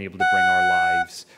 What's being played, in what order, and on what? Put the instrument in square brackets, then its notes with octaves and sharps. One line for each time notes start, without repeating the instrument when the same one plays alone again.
[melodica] F#5